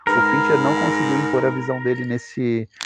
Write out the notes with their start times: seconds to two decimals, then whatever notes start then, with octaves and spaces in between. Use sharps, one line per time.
0.07 G#2 A#4 B4 B5 F6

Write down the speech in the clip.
O Fincher não conseguiu impor a visão dele nesse,